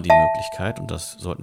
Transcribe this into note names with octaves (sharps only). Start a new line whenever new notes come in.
E5 A5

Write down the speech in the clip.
die Möglichkeit, und das sollten